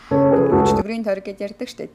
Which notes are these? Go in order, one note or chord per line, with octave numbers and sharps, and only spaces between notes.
C#3 A4 C#5
G#4 B4
C#2 F#4 A4